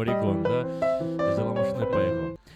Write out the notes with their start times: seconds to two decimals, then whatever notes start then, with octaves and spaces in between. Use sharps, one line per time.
0.08 G3 D#5
0.27 E3
0.45 E3 B4
0.63 C4
0.81 C4 E5
1.00 E3
1.19 C4 D5
1.37 G3
1.56 C4 C#5
1.75 C4
1.82 B4
1.93 E3 C5
2.11 E3